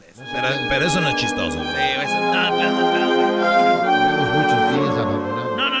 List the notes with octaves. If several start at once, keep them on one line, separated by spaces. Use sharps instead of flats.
D#3 G#3 B3 D4 G#5
G5
F3 G#3 C4 G#5
G5
F5
D3 F#3 A#3 D4 G5
C#5
C5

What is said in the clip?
de eso. Pero, pero eso no es chistoso, bro. Sí, eso no. No, perdón, perdón, güey. Habemos muchos niños abandonados. No, no,